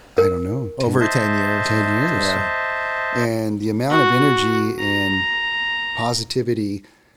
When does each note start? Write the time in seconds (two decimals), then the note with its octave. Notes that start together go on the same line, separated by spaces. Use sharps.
0.18 A#4
1.01 C5 D#5 E5 A5
3.90 F#4
4.80 A#5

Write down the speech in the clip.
I don't know 10 Over 10 years. 10 years. Yeah. And the amount of energy and positivity